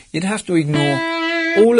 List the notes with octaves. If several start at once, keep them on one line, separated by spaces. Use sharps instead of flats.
E4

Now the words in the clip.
you'd have to ignore all